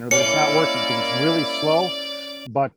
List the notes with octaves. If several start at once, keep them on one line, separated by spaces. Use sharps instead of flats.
G#3 A#3 C#4 E4 D5 C#7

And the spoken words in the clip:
or that it's not working because it's really slow but